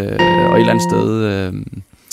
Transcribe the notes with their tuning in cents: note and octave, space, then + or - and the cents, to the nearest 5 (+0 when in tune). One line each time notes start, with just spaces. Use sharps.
F3 +0 A#5 +10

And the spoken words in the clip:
Øh, og et eller andet sted, øh,